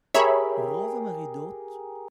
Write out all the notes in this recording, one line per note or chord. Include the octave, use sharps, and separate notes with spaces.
G4 G#4 A#4 C#5 E5 B5